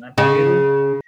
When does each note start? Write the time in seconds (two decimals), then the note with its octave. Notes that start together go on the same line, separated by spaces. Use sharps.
0.18 C#3